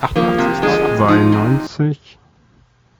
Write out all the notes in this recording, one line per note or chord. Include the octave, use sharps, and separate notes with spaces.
F3 A#3
C3
F3 G#3
C3
F3 D#4
C3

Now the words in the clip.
88, 89? 92,